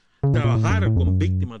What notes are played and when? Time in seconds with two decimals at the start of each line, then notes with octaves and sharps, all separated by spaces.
0.24 C#3
0.34 A#2
0.44 A#2
0.55 A2
0.70 F#2
0.86 A2
0.96 F2
1.07 F#2